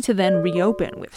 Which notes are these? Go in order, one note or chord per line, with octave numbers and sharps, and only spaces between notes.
D5
A4
A4
F#4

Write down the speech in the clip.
to then reopen with